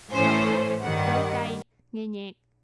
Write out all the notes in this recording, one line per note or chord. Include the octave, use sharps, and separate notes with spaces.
A2 E3 A3 C#4 C5
G2 D#3 G3 F#5